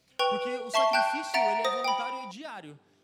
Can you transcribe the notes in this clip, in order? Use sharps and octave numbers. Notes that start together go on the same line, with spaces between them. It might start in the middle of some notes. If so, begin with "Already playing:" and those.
B4 G5 C#6 F7
E5 A5 C#6 C7 G7
G5 A5 F#6 G6
E5 F#5 A#5 A6 D7
C5 D#6 A#6
G5 B5